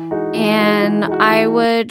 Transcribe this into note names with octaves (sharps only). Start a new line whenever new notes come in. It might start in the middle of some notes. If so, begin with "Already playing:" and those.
Already playing: E3
G#3 D#4 F#4
E3
G#3 D#4 F#4
E3
G#3 D#4 F#4
E3